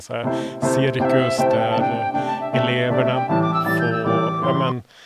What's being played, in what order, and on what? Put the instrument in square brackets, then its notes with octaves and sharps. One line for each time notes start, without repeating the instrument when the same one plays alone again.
[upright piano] C3 A3 C4 E4 C5
C3 A3 C4 E4 C5
[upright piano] C3 A3 C4 E4 C5 [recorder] E5 G5
[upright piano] C3 A3 C4 E4 C5 [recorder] G5
[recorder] A5
G5
A5
[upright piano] C3 A3 D4 [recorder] G5
[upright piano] C3 A3 D4 [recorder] G5
[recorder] A5
E5
[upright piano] C3 A3 D4 [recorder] E5
[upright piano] C3 A3 D4 [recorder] D5
[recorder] E5
G5
[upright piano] A2 E3 G3 [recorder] A5
[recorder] D6
E6
[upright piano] A2 E3 G3 [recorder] A6
[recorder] G6
E6
[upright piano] A2 E3 G3 [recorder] D6
[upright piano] A2 E3 G3 [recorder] C6